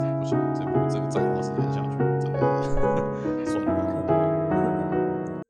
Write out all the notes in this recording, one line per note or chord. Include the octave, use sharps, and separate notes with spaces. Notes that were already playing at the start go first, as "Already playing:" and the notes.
Already playing: C#3 E4
C#3 D#4 F#4
F#4
C#3 E4 G#4
G#3 F#4 A#4
C#3
C#3 F#4 A#4
C#5
C#3 G#4 B4
C#5
G#3 G#4 B4
B3 D#4
D#4
F#2 E4
D#3 E4 G#4
F#3 D#4 F#4
B3 D#4 F#4